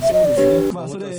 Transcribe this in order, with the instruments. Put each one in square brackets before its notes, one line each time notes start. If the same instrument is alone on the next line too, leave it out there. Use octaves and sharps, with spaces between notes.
[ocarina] E5
D#5
D5
[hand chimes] D4 G4 B4 [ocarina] C#5